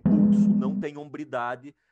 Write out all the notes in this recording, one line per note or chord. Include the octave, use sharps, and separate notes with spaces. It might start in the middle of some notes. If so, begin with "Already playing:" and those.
F3 G3 G#3 B3